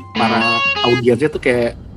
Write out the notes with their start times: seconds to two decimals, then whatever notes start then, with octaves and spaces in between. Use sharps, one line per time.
0.16 A2
0.41 C#5
0.76 G#4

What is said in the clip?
para audiensnya tuh kayak